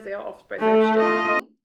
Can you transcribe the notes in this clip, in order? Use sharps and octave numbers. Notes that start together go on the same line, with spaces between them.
A3
F4 D#5